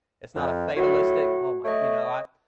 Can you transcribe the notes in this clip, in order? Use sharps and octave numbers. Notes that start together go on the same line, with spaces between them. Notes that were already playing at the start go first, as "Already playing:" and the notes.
F2
A2 F#4 F#5
A3 C#5 D#5